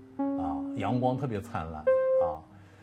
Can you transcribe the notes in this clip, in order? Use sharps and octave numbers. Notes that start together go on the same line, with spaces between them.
C#4
C5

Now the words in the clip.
啊，阳光特别灿烂啊。